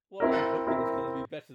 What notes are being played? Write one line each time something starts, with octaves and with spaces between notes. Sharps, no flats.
C4 E4 A#4
C4 E4 A#4